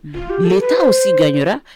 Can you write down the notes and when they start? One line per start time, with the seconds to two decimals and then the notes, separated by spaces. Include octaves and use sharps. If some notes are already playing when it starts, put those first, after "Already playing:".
0.14 F4
0.30 G4
0.44 A4
0.59 B4
0.75 C5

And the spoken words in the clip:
Mm. L'État aussi gagnera